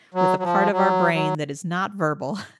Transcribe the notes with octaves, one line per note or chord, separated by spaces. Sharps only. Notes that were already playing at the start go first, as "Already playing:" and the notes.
F#3
F#3
F3
F#3
F#3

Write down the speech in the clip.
with a part of our brain that is not verbal,